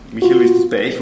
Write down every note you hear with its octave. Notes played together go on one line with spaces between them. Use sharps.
F4 F#4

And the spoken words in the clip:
Michael, wie ist das bei euch?